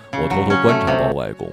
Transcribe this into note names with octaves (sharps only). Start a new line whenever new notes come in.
C#3
F#3
C#4
A3
C3